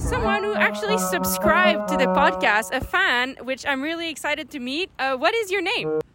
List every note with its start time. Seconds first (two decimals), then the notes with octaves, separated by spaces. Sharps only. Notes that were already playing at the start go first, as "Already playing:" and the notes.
0.24 A3
0.56 G#3
0.89 F#3
1.21 F#3
1.43 G#3
1.64 G#3
1.86 F#3
5.79 D#3